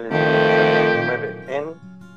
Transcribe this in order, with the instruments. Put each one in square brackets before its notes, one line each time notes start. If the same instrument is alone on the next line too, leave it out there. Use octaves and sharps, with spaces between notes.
[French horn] F2 [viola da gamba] D#3 [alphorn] A3 [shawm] G4